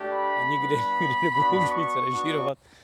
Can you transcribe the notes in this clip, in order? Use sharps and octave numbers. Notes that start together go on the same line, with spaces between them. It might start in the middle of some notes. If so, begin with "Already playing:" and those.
Already playing: A3 D4 G4
B5
G3 B3 D4
B3 D4 F#4 B5
C#6
B3 D4 F#4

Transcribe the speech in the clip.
a nikdy, nikdy nebudu už víc režírovat,